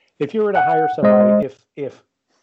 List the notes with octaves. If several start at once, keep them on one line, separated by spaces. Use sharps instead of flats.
F#5
G#3 C5 D#5